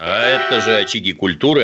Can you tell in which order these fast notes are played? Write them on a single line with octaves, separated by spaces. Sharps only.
E5 G4 F#4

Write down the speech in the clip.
А это же очаги культуры.